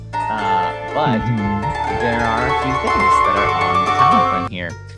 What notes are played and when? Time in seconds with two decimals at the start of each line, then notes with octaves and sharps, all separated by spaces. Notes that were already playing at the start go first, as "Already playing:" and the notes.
0.13 D4 A#5
0.38 F4 A4 A5
0.63 D4
0.88 F4 A4
1.13 D4
1.37 F4 A4
1.62 D4 A#5
1.75 A5
1.84 F#5
1.87 F4 A4 G5
2.00 G#5
2.12 D4 A#5
2.19 G#5
2.24 A5
2.37 F#4 B5
2.41 A4
2.49 C#6
2.62 D4 C6
2.74 C#6
2.87 F#4 A4 C6
3.00 C6
3.11 D4 C#6
3.24 D6
3.36 F#4 A4 C#6
3.49 D6
3.61 D4 C#6
3.74 D6
3.86 F#4 A4 D6
3.99 C#6
4.11 C4 D6